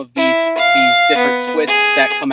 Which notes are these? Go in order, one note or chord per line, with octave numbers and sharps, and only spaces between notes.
E4
F5
B3
G#4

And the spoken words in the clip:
of these these different twists that come